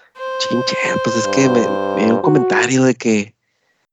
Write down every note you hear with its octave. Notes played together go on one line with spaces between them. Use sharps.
C5
G2
F#4